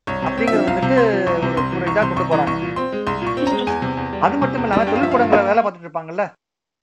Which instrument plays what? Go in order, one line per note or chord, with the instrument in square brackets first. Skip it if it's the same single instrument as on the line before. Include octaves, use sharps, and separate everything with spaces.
[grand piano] C2 C#5
C3 C#5
C4
F3 E5
C2 F5
C3
C4 C6
F3
C2 C#6
C3
C2 C6
E3
C2 C#6
C3 C6
C2 C#6
E3 A#5
C2 C#6
A#2
C4 C6
G#3
C2 C6
A#2 C#6
C4
G#3 A#5
E2 G#5
C3
E2
G3
E2
C3
E2
G3
G2 G5
F5
F3 E5
G2 F5
A#3